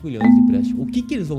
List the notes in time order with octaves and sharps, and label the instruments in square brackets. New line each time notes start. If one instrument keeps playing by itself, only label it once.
[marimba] A3 B3